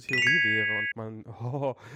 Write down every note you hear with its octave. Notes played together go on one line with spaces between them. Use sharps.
G#6 B6 C#7 D#7 F7